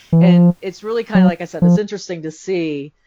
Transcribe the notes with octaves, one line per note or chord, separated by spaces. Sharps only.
E3
F3
F#3
F3